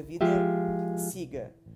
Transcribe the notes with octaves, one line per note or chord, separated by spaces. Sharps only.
F3 G#3 F4 G4 E5